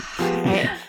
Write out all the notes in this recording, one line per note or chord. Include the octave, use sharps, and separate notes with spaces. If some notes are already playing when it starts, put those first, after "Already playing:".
F3 B3 G4 G#4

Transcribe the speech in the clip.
I